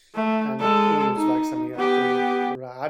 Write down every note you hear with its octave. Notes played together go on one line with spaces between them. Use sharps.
A3
G#3 A4
D#4
B3 G4